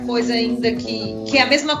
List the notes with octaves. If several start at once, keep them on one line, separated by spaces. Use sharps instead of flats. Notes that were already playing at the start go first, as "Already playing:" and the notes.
Already playing: B2
A2